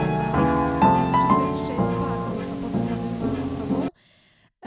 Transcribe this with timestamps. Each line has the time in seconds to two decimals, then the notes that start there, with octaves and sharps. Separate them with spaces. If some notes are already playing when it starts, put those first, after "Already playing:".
Already playing: C2 C3 D#3 F#3 A3 G#5
0.34 D#2 C#3 E3
0.82 C2 C3 F3 A3 C4 A5
1.14 B5
1.29 F#2 D3 F#3 A3 C6
1.78 B1 A#2 F3 A#3
2.26 F#1 F#2 C#3
2.74 B1 A#2 F3 A#3
3.21 F1 F2 C#3
3.69 C#3 F#3 A3 C4